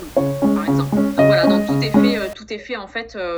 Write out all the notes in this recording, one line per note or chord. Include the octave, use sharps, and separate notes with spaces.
C#3 C#5
G#3 C#4
C#3
G#3 C#4
C#3 D#5
G#3 C#4
C#3
G#3 C#4